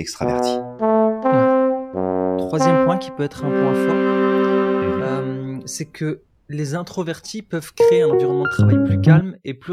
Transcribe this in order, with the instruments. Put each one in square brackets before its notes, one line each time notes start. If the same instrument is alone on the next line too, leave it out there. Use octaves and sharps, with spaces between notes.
[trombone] B2
A3
C4
F#2
C4
[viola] G3 C4
[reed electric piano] A#4
F#4
F6
G#2
C#4
G2
D#3